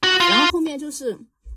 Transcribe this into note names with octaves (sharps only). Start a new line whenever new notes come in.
F#4
F4